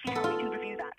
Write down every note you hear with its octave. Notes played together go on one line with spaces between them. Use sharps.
B3
A4
F4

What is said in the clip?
see how we can review that.